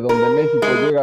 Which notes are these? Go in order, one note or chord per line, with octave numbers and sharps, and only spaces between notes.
A#4
G#3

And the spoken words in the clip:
donde México llega